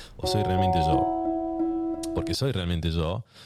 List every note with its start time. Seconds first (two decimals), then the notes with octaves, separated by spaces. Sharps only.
0.23 F#3
0.58 F#3
0.92 E4
1.25 E4
1.59 E4
1.94 E4